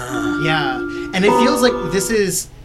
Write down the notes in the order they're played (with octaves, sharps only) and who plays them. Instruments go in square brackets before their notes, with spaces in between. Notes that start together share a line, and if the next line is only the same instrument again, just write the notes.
[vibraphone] D4 F4
[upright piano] B3 [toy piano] G4 A#5 B5
[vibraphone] F4 [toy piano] D6